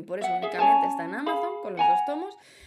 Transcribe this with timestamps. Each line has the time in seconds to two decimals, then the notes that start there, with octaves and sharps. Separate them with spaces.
0.21 E5 F#5
0.42 G#4 E5
0.59 C#4 C#5 G#5 A5
1.26 G#4 F5 B5
1.77 F#5 G#5 A#5